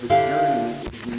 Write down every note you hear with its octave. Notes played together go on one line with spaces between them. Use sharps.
D3 E4 G4 F5